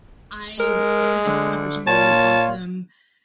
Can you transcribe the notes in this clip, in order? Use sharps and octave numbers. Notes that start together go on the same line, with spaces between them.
G#3 A#4
D3
A#2 F4 C#5 A5